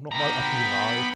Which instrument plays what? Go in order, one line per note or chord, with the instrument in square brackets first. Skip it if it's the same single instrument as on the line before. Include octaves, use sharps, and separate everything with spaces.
[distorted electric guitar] B3 A#5 [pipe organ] G5 B5